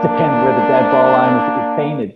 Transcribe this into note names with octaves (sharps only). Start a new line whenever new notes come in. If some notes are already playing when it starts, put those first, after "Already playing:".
Already playing: A#3 D4